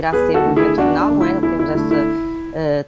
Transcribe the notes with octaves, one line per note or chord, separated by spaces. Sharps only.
E2 G#4 B4
F#4 A4
D3 A3
E4 G#4
E2 D4 F#4
D4
D3 A3
E4
E2 E4
E4
D3 A3 E4
E4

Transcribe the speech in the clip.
irá ser o evento final, não é? Já temos essa, uh,